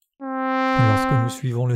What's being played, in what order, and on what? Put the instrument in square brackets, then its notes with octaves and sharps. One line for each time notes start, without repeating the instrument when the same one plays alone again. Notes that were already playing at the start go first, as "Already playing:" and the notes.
[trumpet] C4